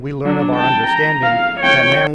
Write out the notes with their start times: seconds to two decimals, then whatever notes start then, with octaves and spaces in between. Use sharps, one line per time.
0.25 F#3 D4
0.54 G5 A5
0.87 A#5
1.23 F5
1.60 C#5 G5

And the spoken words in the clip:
we learn of our understanding that man